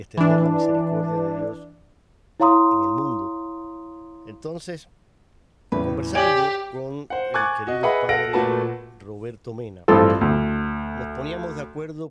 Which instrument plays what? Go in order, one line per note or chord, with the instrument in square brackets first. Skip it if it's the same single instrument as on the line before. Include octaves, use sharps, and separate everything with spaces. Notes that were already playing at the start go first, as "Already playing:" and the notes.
[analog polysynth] E3 D4
[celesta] E4 C#5 F5 A#5 C6 D#6
[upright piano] E2 A2 C#3 [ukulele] B4
[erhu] G4 [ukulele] C#5 D5 G#5 [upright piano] D7 F#7
[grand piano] C5 F#5
G#5 C#6 D6 F#6 G#6 A6
F#4 D#5
G#4 B4 D#5 E5 F#5 B5
A4 F5 F#5 A#6 D7
A#2 A3 F#4 B4 A5
[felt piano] A1 G2 C4 F4 A4
D2